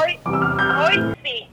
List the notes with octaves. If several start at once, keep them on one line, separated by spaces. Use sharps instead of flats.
E2 C3 G3 D6
E6
F6
G6
F6
A2 E3 A3 C4